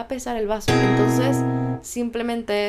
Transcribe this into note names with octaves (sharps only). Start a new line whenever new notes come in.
B2 C4 E4 G#4 A#4